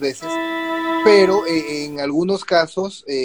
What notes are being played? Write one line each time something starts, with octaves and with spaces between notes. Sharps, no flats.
E4 E5 B5 A6